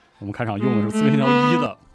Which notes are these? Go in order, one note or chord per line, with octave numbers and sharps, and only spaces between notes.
G#3
A3
B3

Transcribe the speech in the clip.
我们开场用的是《刺客信条一》的